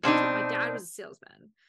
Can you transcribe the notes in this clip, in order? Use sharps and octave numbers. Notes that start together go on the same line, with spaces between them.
B2 C4 D4 D#4